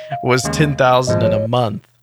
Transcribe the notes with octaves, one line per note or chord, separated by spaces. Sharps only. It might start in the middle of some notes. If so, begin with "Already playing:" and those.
Already playing: D#5
F5
D#2 C#3 G#3
G#1 G#2 F3 G#3 D#5
C#5